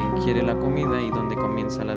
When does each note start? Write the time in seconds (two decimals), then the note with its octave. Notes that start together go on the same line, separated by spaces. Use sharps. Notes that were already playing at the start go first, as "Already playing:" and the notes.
Already playing: C2 C4 A#5 D6
0.12 F#3
0.38 C4
0.62 F#3
0.83 D6
0.87 D#4 C6 D#6
1.12 C3 A#5 D6
1.37 C4 C6 D#6
1.62 C4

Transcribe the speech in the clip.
ingiere la comida y donde comienza la